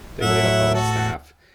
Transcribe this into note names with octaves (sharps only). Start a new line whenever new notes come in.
A2 F#3 A3 E4 E5 F#5
F#4 A4